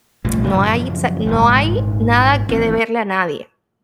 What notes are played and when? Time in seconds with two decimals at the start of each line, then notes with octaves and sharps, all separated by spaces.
0.25 B1 A2 F3 G3
0.46 F#2 C#3 F3 F#3
1.26 D#1 G#1 G#2
2.49 G#1 E3 C4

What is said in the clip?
No hay, no hay nada que deberle a nadie,